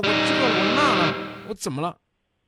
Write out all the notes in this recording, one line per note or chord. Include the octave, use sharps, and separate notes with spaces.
G3 D#4